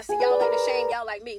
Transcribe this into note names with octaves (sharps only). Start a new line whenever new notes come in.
G#4
B4
D5
A#4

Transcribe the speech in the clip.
See, y'all ain't ashamed. Y'all like me.